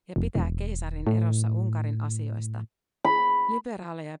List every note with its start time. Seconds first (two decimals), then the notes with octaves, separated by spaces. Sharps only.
0.16 F1
0.35 E1
1.07 A2
3.04 B5